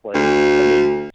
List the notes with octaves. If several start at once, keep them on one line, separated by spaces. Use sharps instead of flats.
D2